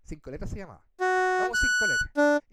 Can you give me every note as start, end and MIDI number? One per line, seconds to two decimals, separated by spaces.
1.00 1.46 66
1.54 2.01 90
2.17 2.36 62